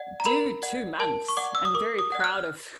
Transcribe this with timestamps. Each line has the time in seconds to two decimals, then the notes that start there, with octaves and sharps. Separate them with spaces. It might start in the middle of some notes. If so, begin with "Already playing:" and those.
Already playing: D5 F#5
0.20 A#5
0.25 A#4 B5
0.63 D5 F#5
0.99 A#4 A5
1.28 C#6
1.37 D5 F#5 D6
1.55 E6
1.65 D#6
1.74 A#4 D6
1.99 D#6
2.12 D5 F#5
2.20 F#6
2.24 F6